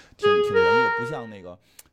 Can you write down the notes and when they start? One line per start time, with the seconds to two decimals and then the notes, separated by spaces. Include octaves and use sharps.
0.24 G#4
0.55 A#4